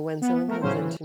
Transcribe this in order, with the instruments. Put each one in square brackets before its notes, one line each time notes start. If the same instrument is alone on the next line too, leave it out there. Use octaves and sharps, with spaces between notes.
[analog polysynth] B3
A3 A#4
A2 C#3 F#3 C#4 C5
E3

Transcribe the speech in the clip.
when someone comes into